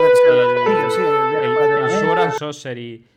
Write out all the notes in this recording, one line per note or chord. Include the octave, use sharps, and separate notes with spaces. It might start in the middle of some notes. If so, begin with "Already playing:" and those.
Already playing: B4
B4
A4
A4